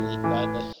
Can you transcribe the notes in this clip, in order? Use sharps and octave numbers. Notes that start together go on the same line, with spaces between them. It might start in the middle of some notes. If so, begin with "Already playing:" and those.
Already playing: A2
E3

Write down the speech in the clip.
And you gotta,